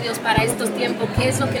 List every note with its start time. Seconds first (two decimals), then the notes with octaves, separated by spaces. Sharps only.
0.37 C3
0.53 G#3
1.17 G#2 B2 A#3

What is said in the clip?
Dios para estos tiempos? ¿Qué es lo que